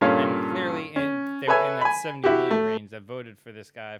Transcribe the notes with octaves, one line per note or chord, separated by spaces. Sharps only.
G2 A#2 C#4 A4 C#5 F5
C#4
A4 B4 C#5 E5 G#5
G#5 B5
E4 F#4 G4
A3